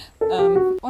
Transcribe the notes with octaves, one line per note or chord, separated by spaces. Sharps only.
A4
G4
F#4